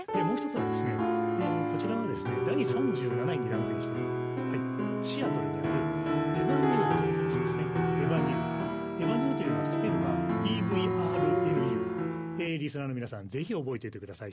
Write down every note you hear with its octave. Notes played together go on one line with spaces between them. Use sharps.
A4
D4 G#4
A2 F#4
A2 F4
D4 F4
G3
B2 G4
B2
B2
G#3 E4
B2
C4
G#3
D3 E4
D#2 E4
D3 E4
F#4
D3
G#4
A4
G#4
E2 G4
G4
B2
G4
E2 F#4
E4
A#3
E4
G3 E4
D3 E4
D3 D#4
E4
F2
F4
A2
F#3
F#3 F4
A3
E3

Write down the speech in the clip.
はい、で、もう一つはですね、えー、こちらはですね、第37位にランクインしてる、はい、シアトルにあるエバニューという会社ですね。エバニュー。うん、エバニューというのはスペルは EVRNU。えー、リスナーの皆さん、ぜひ覚えておいてください。